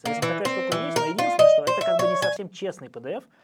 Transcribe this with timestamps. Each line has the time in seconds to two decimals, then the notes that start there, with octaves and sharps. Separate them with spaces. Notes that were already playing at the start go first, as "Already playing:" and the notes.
0.05 A#3
0.22 E3
0.45 C4
0.72 E3
0.96 A#4
1.18 F4
1.39 D#5
1.67 C5
1.81 E5
1.99 C#5
2.22 G#5